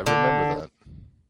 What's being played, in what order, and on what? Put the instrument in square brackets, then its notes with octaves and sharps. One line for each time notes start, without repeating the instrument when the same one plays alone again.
[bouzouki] D3